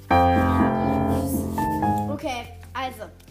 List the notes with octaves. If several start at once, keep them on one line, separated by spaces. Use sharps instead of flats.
F2 G5
F1
F1
C#3
F2
F1
D#3 A5
G#2 G#5